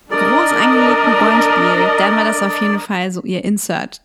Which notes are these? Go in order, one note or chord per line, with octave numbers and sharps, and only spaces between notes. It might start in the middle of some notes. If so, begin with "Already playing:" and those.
D4 A#4 D5 D#5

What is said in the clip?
groß angelegten Rollenspiel, dann war das auf jeden Fall so ihr Insert.